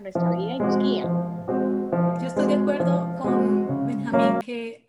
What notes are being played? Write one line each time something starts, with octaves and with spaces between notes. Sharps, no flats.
F3
G#3 C4 F#4
F3
G#3 C4 F#4
F3
G#3 C4 F#4
F3
G#3 C4 F#4
C#3
F#3 A#3 C#4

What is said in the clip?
nuestra vida y nos guían. Yo estoy de acuerdo con Benjamín que